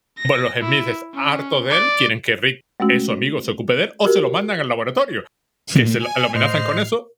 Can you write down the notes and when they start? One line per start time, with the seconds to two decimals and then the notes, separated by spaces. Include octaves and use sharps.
0.19 A#6
0.62 E4
1.14 C#4
1.70 D5
2.80 G#3 A3 C#4 F#4
4.05 F#4 G4 A#4
6.00 G#5
6.35 A2 C5 D#5 F6 C7